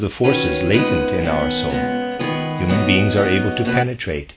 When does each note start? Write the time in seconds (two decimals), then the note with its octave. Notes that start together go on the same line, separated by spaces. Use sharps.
0.24 D#3 F#3 C#4 B4
0.73 C#3 G#3 B3 D#4 B4
1.21 F#2 D#3 B3
1.70 C#3 G#3 B3
2.19 D#3 G#3 B3 G#4 B4
2.68 G#2 F#3 B3 D#4
3.16 F#3 B3 D#4
3.65 B2 B3 F#4 B4